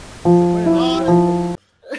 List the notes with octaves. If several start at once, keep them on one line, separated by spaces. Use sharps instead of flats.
F3
E4
F3